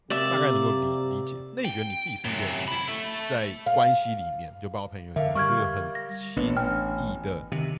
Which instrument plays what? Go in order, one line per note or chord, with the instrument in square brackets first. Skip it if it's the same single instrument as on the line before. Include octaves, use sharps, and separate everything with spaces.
[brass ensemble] C3 A#3 G4 [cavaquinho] D5 E5
[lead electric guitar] G5
F#2 C3
E4 B5
A4 E5
[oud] F5
[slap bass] D3 [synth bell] A#4 F5 [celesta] E5
[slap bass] G3 [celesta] C#6 F6 G#6
[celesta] A#6
[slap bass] A1 [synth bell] B3 D4 B4
[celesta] G5 F6 [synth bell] G#5
[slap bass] C3 [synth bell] D#3 D#7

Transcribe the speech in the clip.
大概能够理理解。那你觉得你自己是一个在关系里面，就包括朋友也是，你是个很轻易的